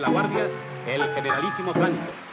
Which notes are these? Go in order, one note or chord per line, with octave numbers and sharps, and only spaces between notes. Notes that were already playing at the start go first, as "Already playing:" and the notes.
D#3 G#3 B3 G#5 B5
F#4 A4 C5
A4 G#5 F#6
G#5 D6 D#6 G#6 A6
E3 F3 A3 D4 F4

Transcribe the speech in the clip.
la Guardia el generalísimo Franco,